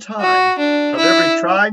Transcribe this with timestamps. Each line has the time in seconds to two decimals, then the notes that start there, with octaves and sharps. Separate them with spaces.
0.20 F#4
0.59 D4
0.97 E4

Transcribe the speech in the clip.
time, of every tribe,